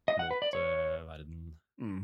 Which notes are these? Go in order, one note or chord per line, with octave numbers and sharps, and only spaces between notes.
D#5
F#5
B4
D5
C#5